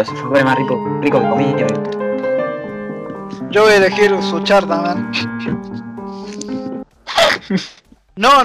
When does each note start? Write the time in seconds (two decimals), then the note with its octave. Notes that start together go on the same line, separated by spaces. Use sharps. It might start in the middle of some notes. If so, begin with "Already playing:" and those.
0.07 D3 C6
0.33 D3 C6
0.46 A#5
0.59 G#3
0.85 D3
1.08 G#5
1.11 G#3
1.16 G5
1.24 F5
1.36 D3
1.53 C5
1.61 G#3 D5
1.87 G#3
2.00 C5
2.12 C4
2.23 C5
2.38 D#3 D5
2.64 G#3
2.89 D#3
3.15 G3
3.40 C3
3.66 G3
3.92 G3 G#5
4.18 G3
4.43 G3
4.70 D4
4.95 A#2
5.20 A#2
5.46 G3
5.71 A#2
5.97 G3
6.23 G#3
6.48 C4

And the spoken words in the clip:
los alfajores más ricos ricos que comí, amigo. Yo voy a elegir Suchar también. No,